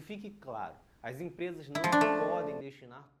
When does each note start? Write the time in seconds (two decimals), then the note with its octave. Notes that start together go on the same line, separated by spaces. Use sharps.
1.75 E4
1.84 F3
1.92 D4
2.01 A3